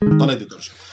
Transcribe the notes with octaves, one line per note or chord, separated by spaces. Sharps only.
D3 D#3 G#3